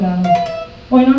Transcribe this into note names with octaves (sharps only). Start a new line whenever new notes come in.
F5
B4
E5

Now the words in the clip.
lado. Hoy no